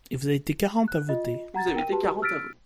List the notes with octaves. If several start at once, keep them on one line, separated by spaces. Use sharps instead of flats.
F#6
F4 D#5
F#5 A#5 G#6 A6
A#4 G5 D#7
F#4 G4 B4 A5
E6 F6 A6 B6 D7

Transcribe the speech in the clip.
Et vous avez été 40 à voter. Vous avez été 40 à voter.